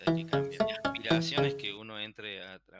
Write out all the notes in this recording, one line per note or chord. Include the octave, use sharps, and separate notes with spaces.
E3
C#3
A3
C#4
E3
C#3